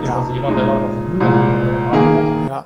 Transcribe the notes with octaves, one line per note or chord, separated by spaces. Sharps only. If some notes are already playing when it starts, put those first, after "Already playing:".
Already playing: F2 C3 F3 A#3 D#4
A#2 G#3 D#4
C2 A#2 F3 G#3
D#3 A#3 G#4